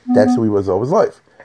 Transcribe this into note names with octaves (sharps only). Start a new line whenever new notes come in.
B3
B3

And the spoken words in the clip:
That's who he was all his life.